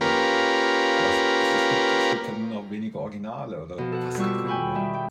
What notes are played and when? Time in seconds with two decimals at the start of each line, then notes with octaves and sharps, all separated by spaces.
0.01 A#3 C#4 F4 G4 A#4 B4
3.78 B2 F3
3.92 A4 F#5
4.17 G3 B3 F4 C#6 D6 E6
4.47 G5 G#5 B5 C#6
4.75 D#3 G3 E5
4.94 G5